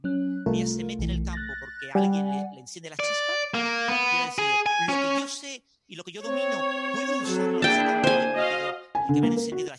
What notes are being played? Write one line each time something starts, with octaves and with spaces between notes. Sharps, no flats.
F#3 C#4 F#6
C2 A3 F4 A#4
B1 E3
F#6 A6 A#6
G3 D5 F#5 G#5
D5
A#3
B3
G#4
G#5
C#4
C4 C#5
F#3 A4
A#3 D4 E4 G#4 G5 A5
C5 G#5
F#4 D#5 F5
G#5
D3
A#3
A#4
F#4